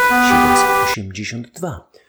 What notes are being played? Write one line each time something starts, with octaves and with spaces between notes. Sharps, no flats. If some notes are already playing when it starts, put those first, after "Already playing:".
Already playing: B4
B3
G4
G4
G4